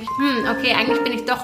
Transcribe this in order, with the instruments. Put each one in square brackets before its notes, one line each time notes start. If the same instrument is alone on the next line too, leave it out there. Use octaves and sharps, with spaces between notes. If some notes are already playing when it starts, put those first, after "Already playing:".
[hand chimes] C6
G#6
C#4 C5 A6
[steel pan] D4 A#4 A#5